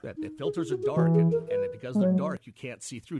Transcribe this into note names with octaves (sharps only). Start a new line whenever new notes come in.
D#4
G#4
E4
F#4
G#4
E3 F#4
G#4
A#4
B4
G#3
F#3 C#5